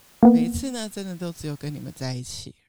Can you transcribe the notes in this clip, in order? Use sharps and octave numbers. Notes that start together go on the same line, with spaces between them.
A#3 B3